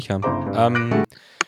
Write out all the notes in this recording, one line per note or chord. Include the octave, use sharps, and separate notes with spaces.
G1 C#3 E4 C5 A#5 D6
G2
D6 F#6 A#6 D7
D3 G3 A3 F#4 G#4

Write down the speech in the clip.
sicher. Ähm,